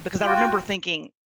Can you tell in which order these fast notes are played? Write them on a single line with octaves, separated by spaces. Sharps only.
G5 F4 F#4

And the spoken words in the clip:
because I remember thinking,